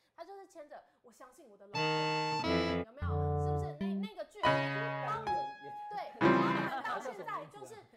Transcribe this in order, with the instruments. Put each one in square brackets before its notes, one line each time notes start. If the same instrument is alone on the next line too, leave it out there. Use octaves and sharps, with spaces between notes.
[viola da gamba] D#3 [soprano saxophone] A5
[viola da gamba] F2 E3 [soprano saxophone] E4
[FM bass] F2 [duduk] D3
[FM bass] G3
[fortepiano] C#3 D#5 B5
G#5
C#3 E3 F3 G3 C4